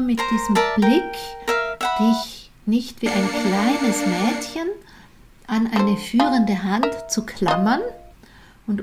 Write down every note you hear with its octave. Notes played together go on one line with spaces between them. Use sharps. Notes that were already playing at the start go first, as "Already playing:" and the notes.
A#4 C5 A#5
A#4 D5 E5 A5
A#4 G5
A#4 E5 F5
E5 F#5 B5
A#3 D4 C7 C#7
D3 C5
F4 G#4
A#4 E5
F4 D#5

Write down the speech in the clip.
mit diesem Blick, dich nicht wie ein kleines Mädchen an eine führende Hand zu klammern und